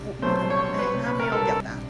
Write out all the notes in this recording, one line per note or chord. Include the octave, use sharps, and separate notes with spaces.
B2 F#3 A3 C5
C#5
B4
B4
A#4
A4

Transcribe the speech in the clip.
他没有表达。